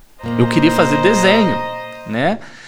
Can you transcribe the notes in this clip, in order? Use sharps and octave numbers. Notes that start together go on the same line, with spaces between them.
A#2 A#3 C5 D#5 A#5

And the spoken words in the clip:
Eu queria fazer desenho, né?